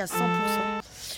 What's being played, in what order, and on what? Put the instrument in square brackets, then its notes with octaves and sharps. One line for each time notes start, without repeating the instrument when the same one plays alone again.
[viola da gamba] F3 [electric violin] A4
[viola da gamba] G#3